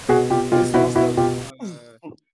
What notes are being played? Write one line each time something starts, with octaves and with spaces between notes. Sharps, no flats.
B2 F#4 G#4
B2 F4 G4
B2 F4 G4
B2 E4 F#4
B2 E4 F#4
B2 F4 G4